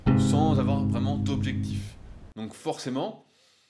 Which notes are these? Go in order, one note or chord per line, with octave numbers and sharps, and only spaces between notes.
G1 G#2 C3